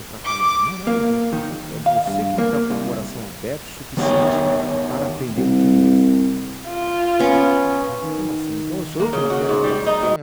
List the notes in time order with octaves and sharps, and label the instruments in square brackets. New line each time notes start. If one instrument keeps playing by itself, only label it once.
[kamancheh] D6
[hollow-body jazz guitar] A#3
D#3
F5
G2
A#3
C2
[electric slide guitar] D#3 B3 G4 C#5
[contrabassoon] C2
[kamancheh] F4
[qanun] B3 C#4
[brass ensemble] D#3
[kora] A#3
C#3
F#4
G#2
G3
D#4
B2